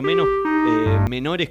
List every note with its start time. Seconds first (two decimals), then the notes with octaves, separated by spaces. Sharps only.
0.04 G4
0.45 D#4
0.86 G2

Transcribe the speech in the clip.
menos eh, menores